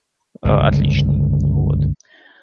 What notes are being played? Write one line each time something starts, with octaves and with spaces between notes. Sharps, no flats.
G1 C#2 C#3